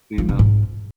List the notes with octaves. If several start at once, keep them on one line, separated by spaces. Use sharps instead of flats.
F3
C3
G#2